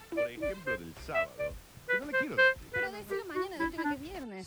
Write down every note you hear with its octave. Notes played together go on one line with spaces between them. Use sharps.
D5
D5
C5
E5
D5
B4
C5
C5
B4
G4
F#4
E4
E4
D4